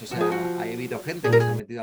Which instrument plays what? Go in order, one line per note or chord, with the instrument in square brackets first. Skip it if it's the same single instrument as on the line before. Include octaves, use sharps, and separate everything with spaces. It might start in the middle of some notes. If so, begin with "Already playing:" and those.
[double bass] F3 [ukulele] F#4
[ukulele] G#4
F#4
[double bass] A#2 [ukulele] G#4
[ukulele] A#4
G#4